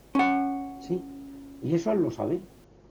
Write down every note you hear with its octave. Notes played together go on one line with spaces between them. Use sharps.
C#4 F#5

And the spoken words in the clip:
¿Sí? Y eso él lo sabe.